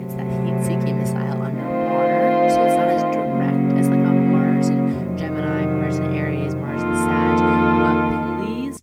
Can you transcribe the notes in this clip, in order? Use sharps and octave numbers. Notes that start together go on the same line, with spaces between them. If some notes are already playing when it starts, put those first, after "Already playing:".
Already playing: C3 F#3 A3
D#3 A3 C4 F4 C5
C#3 F#3 A#3
F2 C3 D#3 F#3
F2 D#3 A#3 F4 A4